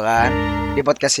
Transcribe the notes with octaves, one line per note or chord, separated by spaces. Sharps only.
C#2 G2 G#3 D4 A#4 A#5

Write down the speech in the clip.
kan di podcast